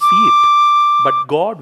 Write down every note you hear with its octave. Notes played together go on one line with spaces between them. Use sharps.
D6